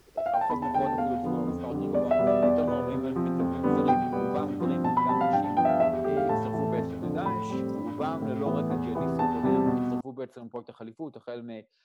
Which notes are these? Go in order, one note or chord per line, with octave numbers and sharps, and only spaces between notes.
E5
F5
G5
A5
E2 B5
A5
D3 A3 G5
A5
E2 F5
D3 F3 B3
F2
D3 G3
E2 D5
E5
B2 G3 B3
D5
E2 D5
B2 B3
C3
F3 C4
F2
D3 G3 B3
B2 G5
G3 B3
G2
F3 C4
B2 A5
B5
G3 C4 A5
F5
G2 G5
A5
F3 B3 G5
E5
F5
E2 E5
G4
D3 A3 G4
F5
A2 A5
E3 A3
F2
D3 F3
A2 B5
G3 C4
G2
D3 A3 C4
A2
E3 B3
E2
C3 E3 B3
E2 A5
C3 G3 C4
B2